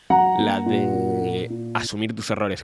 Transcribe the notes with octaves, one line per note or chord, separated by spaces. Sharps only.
F#3 F#5 A#5
A#3
A#2
A#2
A#2
A#2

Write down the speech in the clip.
La de asumir tus errores.